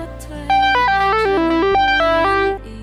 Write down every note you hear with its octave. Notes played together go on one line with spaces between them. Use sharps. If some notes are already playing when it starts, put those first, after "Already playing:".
G5
G5
B4
G4
G4
A4
G4
E4
E4
G4
G5
G5
E4
G4